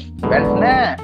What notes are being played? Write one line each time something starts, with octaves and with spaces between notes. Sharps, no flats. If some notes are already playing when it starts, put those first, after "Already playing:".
A#1 E2 B2 D3 F#3 G#3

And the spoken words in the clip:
వెంటనే.